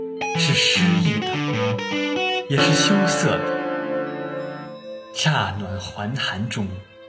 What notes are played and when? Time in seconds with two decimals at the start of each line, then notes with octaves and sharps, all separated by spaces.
0.22 G#5
0.35 E3
0.54 B4
0.75 G2
1.06 G#3
1.22 F#4
1.33 D3
1.53 A2
1.79 A#4
1.92 D4
2.16 F#4
2.58 D3 F3 C#4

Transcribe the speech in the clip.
是诗意的，也是羞涩的，乍暖还寒中。